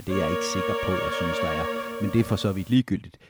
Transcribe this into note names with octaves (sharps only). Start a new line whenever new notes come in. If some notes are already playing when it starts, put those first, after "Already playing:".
A#3 A#4 C#5 D5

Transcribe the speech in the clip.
Det er jeg ikke sikker på, jeg synes, der er. Men det er for så vidt ligegyldigt.